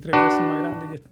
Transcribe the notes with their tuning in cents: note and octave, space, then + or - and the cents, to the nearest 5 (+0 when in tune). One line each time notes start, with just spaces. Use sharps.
D4 +15 F#4 +30 B4 -15